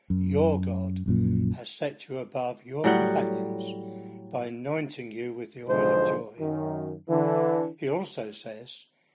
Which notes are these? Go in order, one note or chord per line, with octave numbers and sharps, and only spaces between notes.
F#2
A#1 F#2 A#2
A2 F#3 G3 F#5
B1 G#2 D3 F3 G#3 C5
F#2 D#3
D3 E3